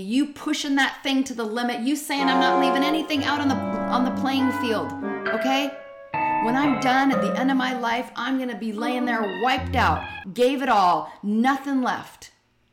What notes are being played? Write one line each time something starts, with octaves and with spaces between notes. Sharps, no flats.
F#3 F4 G#4 A#4
G2 A#2 C#4 E4
G3
G2
G#4 A#4 B4
D3 G#3 A#3 G4
E5 F6 G6
C#5
D#3 B3 A5
D3 G#3 C5 F#5 E6
F#3 G#3 C5 C#5
D4
A#3
A#5
F2
G#5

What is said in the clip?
you pushing that thing to the limit, you saying I'm not leaving anything out on the on the playing field, okay? When I'm done at the end of my life, I'm going to be laying there wiped out, gave it all, nothing left.